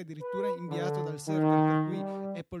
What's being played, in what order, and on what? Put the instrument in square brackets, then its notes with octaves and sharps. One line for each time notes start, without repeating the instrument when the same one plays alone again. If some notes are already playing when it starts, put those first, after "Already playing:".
[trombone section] B4
D3
D#3
G3